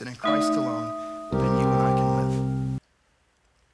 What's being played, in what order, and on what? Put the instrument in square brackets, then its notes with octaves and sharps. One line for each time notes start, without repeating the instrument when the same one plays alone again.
[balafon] A3 D#4 D5 [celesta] E5 D#6
[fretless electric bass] C2 [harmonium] C4 G4 A#4